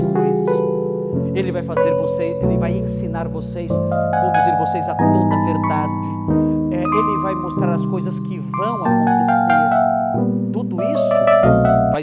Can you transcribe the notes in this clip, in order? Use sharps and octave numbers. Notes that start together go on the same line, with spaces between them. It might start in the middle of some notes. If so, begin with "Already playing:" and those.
Already playing: C#3 E3 G3 F4 G4
F#4 G#4
A4 B4
F2 C3 F3 A3 C#4
B4 C#5
C2 B2 F#3 A3
G2 E3 A3 C5 D5
D#5 F5
F#5 G#5
F#5 G#5
G#2 E3 G3 B3 D#4 G#5 A#5
A5 B5
B5 C#6
D#2 D#3 G#3 B3 D#4
D#6
C6 D6
C3 D#3 G3
C6 D6
A#2 F#3 A#3 G5 A5
F#5 G#5
F5 G5
F5 G5
E5 F#5
A#2 G3 B3
D5 E5
C#5 D#5
D5 E5
D5 E5
C2 B2 F#3 A3 C4 D#5 F5
E5 F#5